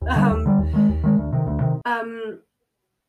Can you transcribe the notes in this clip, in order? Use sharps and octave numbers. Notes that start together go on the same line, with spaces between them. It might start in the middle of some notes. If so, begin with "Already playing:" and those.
D#2
D3 G3
D#2
D3 G3
D#2
D#3 G#3
D#2
D#3 G#3
D2
C3 D#3
D2
C3 D#3